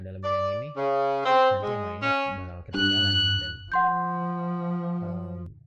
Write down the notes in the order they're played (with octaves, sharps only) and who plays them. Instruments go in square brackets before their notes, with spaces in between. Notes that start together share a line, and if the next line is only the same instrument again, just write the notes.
[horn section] D5
C#3
C4
G#3
C#4
[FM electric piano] G2 [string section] F#6
[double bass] F3 [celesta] F#5 C6 G6